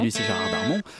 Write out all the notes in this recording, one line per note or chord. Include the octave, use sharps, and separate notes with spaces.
A3 G#6 B6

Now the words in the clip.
Et lui, c'est Gérard Darmon.